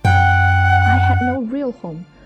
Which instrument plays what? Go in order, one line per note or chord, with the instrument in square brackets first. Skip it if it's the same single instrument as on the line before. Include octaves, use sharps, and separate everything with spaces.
[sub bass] F#2 [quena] F#5 [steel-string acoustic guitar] G5